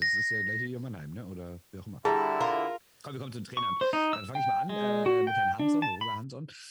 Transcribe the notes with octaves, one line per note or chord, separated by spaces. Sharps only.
A#6
D3 G3 E4 G#4 A5 A#5
F4 A#4
C#6
C5
D#4
E6
G5
G#3
F#4
G5
D4
A5
B5